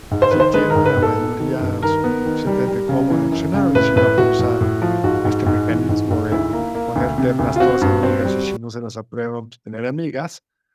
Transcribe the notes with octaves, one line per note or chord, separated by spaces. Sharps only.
G#2
C5
D#3 B4
C5
G#3 B4
A#4
G#2
B4
G#2
A4
B3
D#3
G2
D#3 A#4
B3
D#3
G3
G3
C#3
E3
F#2
C#3
A2 B4
A2 B4
A2 F#4
A2
A2
F3
G#2 F#4
G#2
G#2
E3
G#2
G#2
D2 E4
A#3
A#3
D2
C3
D2
F4
C4 F#4
G2
C4
G3